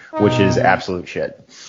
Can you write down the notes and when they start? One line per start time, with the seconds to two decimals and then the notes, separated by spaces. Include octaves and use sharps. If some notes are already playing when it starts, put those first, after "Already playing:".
0.13 B2 D#4 G5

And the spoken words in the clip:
which is absolute shit.